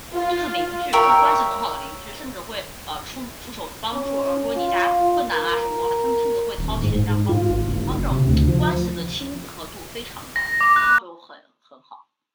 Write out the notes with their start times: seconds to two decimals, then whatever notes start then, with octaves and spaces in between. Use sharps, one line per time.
0.13 F4
0.93 A#4 C#5 E5 G5
3.94 C#4
4.57 F4
5.33 A#4
6.58 D#1
6.83 G#2
6.95 G#2
7.29 F4
7.50 G#1
7.68 F#1
8.11 C3
8.26 D2
8.48 F3
10.36 A#6
10.61 D6
10.76 F#6